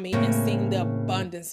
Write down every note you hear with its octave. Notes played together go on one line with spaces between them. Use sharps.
A2 C#3 A#3 C4 C#4